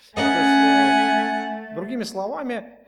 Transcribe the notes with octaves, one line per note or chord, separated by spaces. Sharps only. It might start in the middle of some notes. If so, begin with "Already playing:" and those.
A3 C#4 A#4 D#5 F#5 G#5